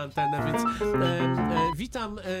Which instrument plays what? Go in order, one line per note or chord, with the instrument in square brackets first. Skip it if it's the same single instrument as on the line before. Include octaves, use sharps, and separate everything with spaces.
[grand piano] G#5
A#1
A#3
E6
G#3
C3
F#7
C3
D2
B5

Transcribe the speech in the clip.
antenę, więc e, e, witam e,